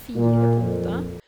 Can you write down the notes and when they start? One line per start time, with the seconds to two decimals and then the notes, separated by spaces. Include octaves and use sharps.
0.16 A#2
0.62 F2